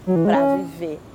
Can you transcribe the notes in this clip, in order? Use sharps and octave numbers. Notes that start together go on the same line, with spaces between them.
F#3
E3
G#3
C#4